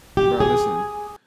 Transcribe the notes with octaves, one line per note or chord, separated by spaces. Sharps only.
G4
G#4